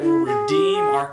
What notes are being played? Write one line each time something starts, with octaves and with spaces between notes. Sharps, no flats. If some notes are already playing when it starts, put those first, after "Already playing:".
E4
G#4
G4
G#4